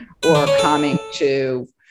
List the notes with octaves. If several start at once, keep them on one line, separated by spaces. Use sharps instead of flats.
B4
D4
C#4
A4